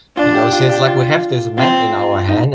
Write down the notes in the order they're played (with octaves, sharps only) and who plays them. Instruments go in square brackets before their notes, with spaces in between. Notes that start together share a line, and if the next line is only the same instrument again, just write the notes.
[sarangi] D4 [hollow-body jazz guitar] F4
[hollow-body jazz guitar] G4
F4
G4
F4
[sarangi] C4 [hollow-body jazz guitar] F4
[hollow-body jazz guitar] D#4